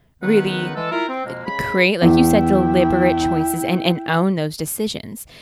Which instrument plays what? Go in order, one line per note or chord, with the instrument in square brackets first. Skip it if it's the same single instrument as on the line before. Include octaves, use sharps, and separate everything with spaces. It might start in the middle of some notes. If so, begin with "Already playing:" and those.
[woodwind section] C#2 D#3 B3 D#4 B4 F#5
E3 G#3 A4
E4 F4 A#4
C4
F2 B2 G#3 A#3
C#3 G#3 G#4 B5
[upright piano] E2 [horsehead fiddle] E4 G5